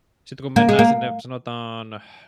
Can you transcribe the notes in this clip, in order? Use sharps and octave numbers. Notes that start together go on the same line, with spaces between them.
A#3
G#3
A#3